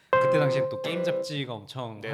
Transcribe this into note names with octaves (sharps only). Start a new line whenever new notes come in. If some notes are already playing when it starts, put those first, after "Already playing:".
C3 F3 C5
E3 G3 C4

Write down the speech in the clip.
그때 당시엔 또 게임 잡지가 엄청 네네.